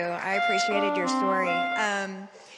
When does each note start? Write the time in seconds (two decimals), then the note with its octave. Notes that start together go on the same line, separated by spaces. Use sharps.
0.33 F5
0.73 D4
1.05 C4
1.46 F5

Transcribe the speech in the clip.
I appreciated your story. Um,